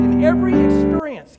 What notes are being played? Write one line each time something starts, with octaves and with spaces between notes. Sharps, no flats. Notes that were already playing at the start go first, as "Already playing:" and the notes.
Already playing: E2 B2 G3
D2 D3 G3